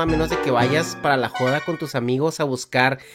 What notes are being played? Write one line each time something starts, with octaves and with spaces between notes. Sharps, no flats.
A#1 B2 G#5 E7
D4 F#4 G4 A#4 B4
A#2 F#3 C4 D6 G#6 D#7
F#5 B5 C6
C#6 F#6 A#6 D7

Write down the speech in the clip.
A menos de que vayas para la joda con tus amigos a buscar